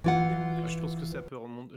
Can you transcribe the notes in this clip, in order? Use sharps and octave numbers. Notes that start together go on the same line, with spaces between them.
E3 F4 F#5